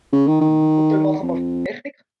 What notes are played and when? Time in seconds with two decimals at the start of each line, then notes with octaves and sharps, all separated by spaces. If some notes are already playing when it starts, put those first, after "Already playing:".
0.13 C#3
0.28 D#3
0.41 D#3
1.23 F2